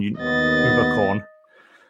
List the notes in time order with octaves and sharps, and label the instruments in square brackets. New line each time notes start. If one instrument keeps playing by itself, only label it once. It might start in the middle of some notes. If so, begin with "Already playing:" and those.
[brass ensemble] D#2 B3 [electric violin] D#5 A6